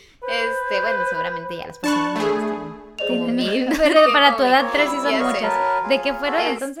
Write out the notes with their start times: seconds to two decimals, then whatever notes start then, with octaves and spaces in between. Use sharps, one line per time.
0.23 B4 C5
1.84 D4 D5 A5 B5 C#6 F#6
2.16 A3 G#4
2.99 G#4 C5 D5 D#5 F7
3.40 D#5 F#7
3.96 E5 D6 D#6 A#6 C#7
4.59 A#3 C4 C#5
4.78 G3 E4 E6
5.20 F#3 D#5 F5 C#6
5.43 F#3 A#4 B4 A5
5.83 F4 G#4
6.26 F#4 G#4 A4